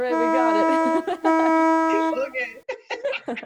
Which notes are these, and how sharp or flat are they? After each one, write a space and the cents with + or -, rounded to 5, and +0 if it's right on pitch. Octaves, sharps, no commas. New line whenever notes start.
E4 -25
E4 -35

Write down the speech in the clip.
right, we got it. okay.